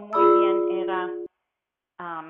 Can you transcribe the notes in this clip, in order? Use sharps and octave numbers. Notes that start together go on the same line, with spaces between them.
F4 G#4 D5 B5 D#6 E6